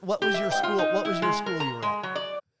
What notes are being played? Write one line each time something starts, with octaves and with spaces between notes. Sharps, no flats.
G4
E5
G5
F4
D#4
E4
G#3
A#4
A#5
G#3
F#3
D5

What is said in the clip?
what was your wow. school? What was your school you were at?